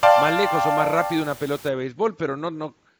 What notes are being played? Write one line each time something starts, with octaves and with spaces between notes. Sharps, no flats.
D5 F5 G5 A5 C6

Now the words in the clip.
más lejos o más rápido una pelota de béisbol, pero no, no,